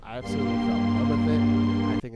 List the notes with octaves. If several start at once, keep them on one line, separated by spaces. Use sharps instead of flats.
G2 G3 A#3 C6